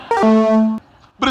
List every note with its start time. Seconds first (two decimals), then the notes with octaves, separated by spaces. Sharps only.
0.11 A#4
0.17 G4
0.23 A3